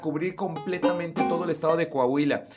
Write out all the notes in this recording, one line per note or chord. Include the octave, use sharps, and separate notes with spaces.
G#4
D4 B4 C5 A#5 B5
G#3 A#3 C4 F#4 G5
D#5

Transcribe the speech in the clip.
cubrir completamente todo el estado de Coahuila.